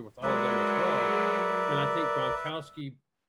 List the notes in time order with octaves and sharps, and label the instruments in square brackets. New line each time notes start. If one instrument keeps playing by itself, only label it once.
[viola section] F#3 G#3 [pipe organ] A#4 D5 [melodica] B4 E5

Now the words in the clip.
with all of them as well and i think gronkowski